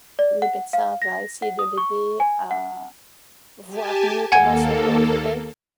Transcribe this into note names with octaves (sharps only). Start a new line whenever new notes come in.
D5
F#5
F5
A#6
F#5
D#6
C#6
G#5
F#5
G4 G#5 A5
D#2 A#3 A4 F#5 G#5 G#6